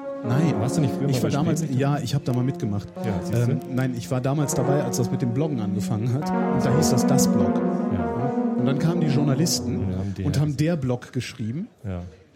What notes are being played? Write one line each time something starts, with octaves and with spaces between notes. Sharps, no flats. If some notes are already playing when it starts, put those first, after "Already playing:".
Already playing: C#4
G#3
F#3
F3
F3
F3
F#3
F3
D#3
F3
F#3
F#3
A#3
G#3
G#3
B3
A#3
B3
F#3
F3
F3
F#3
G#3
A#3
B3
G#3
F#3
F3
D#3
B2
C#3
B2
F#2
F#2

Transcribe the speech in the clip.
Nein. Aber warst du nicht früher mal ich war bei damals, ja, ich habe da mal mitgemacht. Ja, siehst du? ähm, nein, ich war damals dabei, als das mit dem Bloggen angefangen hat. Und da hieß das das Blog. Ja, Ja? Und dann kamen die Journalisten Und haben der und haben der Blog geschrieben, ja.